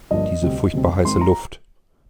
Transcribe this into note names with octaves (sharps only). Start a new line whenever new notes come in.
G1 G2 F3 A#3 D#5
D2 C3 G3 C4
D2 C3 G3 C4
G#2 D#3 G#3 C4 D#4 C6
A#5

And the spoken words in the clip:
diese furchtbar heiße Luft,